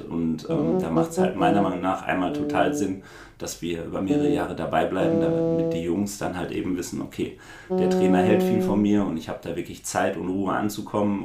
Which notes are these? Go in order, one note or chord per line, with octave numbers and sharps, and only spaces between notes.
E3
D3
E3
F#3
E3
F#3
E3
D3
D3
E3
F#3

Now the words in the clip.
Und ähm, da macht es halt meiner Meinung nach einmal total Sinn, dass wir über mehrere Jahre dabei bleiben, damit die Jungs dann halt eben wissen, okay, der Trainer hält viel von mir und ich habe da wirklich Zeit und Ruhe anzukommen